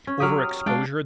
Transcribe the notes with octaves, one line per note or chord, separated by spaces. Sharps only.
C#4
F#3 G4 D#6 F6
G#3 D4 F5 G5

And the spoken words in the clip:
overexposure